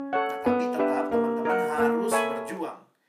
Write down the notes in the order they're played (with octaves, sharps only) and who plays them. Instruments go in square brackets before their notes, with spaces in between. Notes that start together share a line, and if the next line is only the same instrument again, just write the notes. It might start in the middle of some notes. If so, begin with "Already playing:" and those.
Already playing: [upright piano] C#4
[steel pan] A4 C#5 F#5
[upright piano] B3
[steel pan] D4 G4 B4 E5
[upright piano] A#3
[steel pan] A#4 D#5 F#5
[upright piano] A#3
[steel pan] A4 C#5 E5 G#5 B5